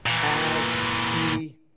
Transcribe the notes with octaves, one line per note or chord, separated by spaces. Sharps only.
A#2 E3